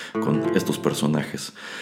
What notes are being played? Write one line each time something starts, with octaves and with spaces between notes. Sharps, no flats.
A2
C3
E3
F3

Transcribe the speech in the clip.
con estos personajes.